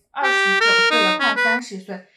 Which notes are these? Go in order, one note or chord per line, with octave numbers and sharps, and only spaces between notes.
G4
A#4
D#4
C#4
B4